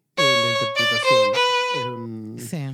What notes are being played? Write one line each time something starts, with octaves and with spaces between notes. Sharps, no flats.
C#5
D5
C5
B4